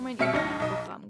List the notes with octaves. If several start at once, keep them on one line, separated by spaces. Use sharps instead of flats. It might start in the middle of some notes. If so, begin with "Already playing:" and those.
B2 C4 E5 F6 C#7
D2 D#4 A#6
B1 D#5